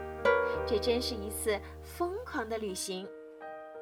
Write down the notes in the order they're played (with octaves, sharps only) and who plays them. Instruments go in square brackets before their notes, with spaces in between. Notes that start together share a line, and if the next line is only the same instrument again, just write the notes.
[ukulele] A#4 B4 C#5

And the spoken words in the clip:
这真是一次疯狂的旅行。